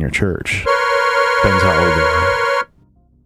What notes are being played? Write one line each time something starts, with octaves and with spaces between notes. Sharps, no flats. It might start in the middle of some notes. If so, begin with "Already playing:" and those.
A#4 B4 C#5 C6 C#6 F6